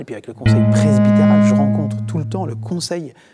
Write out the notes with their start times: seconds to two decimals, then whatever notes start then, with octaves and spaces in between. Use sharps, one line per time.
0.46 A2 G#3